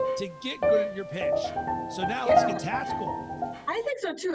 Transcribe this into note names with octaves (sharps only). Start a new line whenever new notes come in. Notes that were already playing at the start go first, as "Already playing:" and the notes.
Already playing: C5
D5
D5
D#5
F5
G5
A5
G5
D#5
F5
G5
A5
A#5
A5
G5
F5